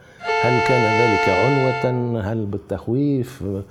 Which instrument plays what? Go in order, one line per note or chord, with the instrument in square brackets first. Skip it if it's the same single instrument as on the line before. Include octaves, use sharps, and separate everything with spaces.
[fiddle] A4 F5